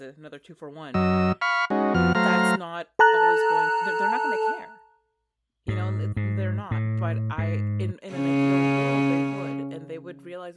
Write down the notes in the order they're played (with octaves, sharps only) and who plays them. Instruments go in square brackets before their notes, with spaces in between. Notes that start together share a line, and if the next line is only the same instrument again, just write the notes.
[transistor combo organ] F#2 F#3 D#5 E6
F5 B5 C#6 F6
G#3 C#4 D#4 F#4
F2 F3 B3 F#4 F6
F#3 A3 C5 F5 A#5 F6
[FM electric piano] A4 A5 A#5 F#6
[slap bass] G#2
G#2
A2
G#2
[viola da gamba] C#3 C#4